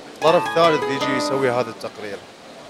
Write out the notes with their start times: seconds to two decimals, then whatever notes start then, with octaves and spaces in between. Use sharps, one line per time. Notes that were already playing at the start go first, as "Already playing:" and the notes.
0.22 G#5
0.27 A2 A5
0.46 G#5
0.64 B3 B4
0.82 G#4
1.01 G#3 D4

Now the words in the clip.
طرف ثالث يجي يسوي هذا التقرير.